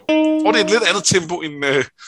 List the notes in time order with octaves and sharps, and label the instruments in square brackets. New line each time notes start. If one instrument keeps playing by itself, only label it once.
[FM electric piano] D#4